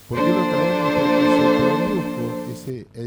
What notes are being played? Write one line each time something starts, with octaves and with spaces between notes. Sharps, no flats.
F3 A#3 D4 A4 C5